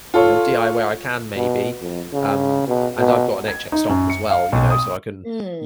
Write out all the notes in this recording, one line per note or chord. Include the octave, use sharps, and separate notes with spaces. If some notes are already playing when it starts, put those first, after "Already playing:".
F4 A4 C#5
B2
F2
C#3
B2
B2
G#6
D#4
F#2
C#7
F5
B1
D#6